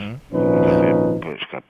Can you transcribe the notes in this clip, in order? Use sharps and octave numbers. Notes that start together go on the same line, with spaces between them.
G#1 A#2 F3 C#4 D#4 B4